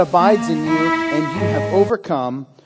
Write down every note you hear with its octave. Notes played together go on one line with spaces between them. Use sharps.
A#3
E4
G#2 G#3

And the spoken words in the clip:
abides in you and you have overcome